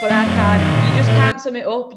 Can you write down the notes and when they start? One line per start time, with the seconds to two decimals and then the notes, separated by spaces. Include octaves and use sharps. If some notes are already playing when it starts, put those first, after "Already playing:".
Already playing: F5
0.10 A3
0.26 F#2
0.42 F#2
0.59 D#3
0.74 A#2
0.91 A#2
1.07 A3